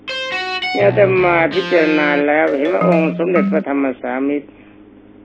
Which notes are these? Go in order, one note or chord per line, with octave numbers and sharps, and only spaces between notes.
C5
F#4
F#5
B1
D2
F3
C#5
C#5
F3
D#5
G3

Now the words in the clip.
เนี่ยแต่มาพิจารณาแล้วเห็นว่าองค์สมเด็จพระธรรมสามิตร